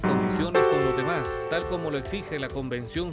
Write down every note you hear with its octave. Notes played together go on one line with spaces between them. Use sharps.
G#2 F#3 G3
F#4 G4 A4 C5